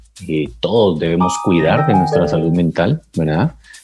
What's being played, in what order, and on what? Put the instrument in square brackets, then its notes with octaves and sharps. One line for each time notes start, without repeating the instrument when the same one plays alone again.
[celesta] G#5 A#5 B5 [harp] D6 D#6
[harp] D#3 A#6 D#7
[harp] G5 A#6 [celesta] E6
[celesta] F#5 G#5
A4 D5 F5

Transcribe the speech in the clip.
todos debemos cuidar de nuestra salud mental, ¿verdad?